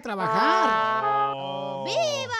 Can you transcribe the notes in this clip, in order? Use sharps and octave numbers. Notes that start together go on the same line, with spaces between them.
A3
G#4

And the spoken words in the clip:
trabajar. ¡Viva,